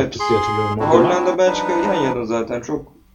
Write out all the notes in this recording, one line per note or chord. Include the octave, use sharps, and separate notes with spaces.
G#4 C6
A3 C4 D4 E4 F#4
F3 G3 D4 D#4 B4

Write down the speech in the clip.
yaptık diye hatırlıyorum orada. Hollanda, Belçika yan yana zaten çok